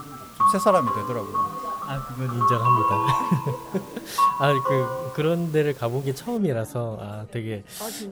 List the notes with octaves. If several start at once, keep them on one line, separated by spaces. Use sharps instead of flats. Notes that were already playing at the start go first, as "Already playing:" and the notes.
Already playing: D6 E6
C#6 D#6
D4 G4 B4 C6 D6
C#6 D#6
D6 E6
D6 E6
C#6 D#6
C6 D6
B5 C#6
E4 G#4 B4 B5 C#6
A5 B5
A#5 C6
B5 C#6
C#4 F4 G#4 C5 C6 D6